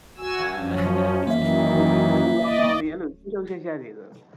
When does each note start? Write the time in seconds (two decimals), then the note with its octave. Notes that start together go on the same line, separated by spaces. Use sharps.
0.17 F#4 G#5 E6
0.57 F#2 F3 C#4
1.27 F#2 D#3 E3 A#3 E5
2.41 D5 D#5